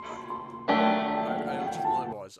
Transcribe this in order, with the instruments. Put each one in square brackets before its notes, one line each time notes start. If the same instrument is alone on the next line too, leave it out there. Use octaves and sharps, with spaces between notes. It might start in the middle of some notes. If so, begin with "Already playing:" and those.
Already playing: [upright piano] C6
C6
C6
[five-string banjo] D#3 F#3 A3 D4 G4 [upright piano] A5
[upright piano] A5
G5
F#5
F#5
F#5
G5
A5